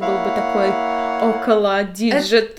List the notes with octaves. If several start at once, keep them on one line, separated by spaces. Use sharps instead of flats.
A#3 E4 C#5 F5 F#5